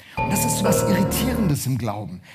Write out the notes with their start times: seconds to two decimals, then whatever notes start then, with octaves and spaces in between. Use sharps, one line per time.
0.17 D#1 A5
0.64 A#1 G2 A#4 C5 A#5
1.01 D2 A#2